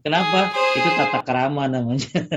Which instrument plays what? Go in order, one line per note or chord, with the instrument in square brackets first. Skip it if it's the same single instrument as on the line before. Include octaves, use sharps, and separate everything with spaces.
[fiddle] G#4
G#4 C5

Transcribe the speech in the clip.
Kenapa? Itu tata kerama namanya.